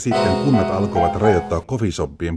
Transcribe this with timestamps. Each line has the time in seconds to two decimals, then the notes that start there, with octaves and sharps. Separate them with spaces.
0.11 B2 G#3 C4 D#4 E5 F#5
0.53 E5 F#5
0.95 F5 G5
1.24 F#5 G#5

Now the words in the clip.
sitten kunnat alkoivat rajoittaa kofishoppien